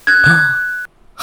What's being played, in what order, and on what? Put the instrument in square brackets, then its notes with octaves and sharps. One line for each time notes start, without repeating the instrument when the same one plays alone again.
[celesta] F#6 G#6